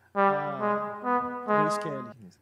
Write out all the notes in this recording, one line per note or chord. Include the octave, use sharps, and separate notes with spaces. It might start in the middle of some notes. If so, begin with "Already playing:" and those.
G3
G#3
B3
G#3